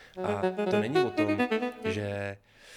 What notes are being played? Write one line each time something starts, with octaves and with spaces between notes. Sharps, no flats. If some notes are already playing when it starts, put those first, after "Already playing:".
F#3
G#3
F#3
G#3
F#3
G#3
F#4
D#4
D#4
B3
A3
B3
A3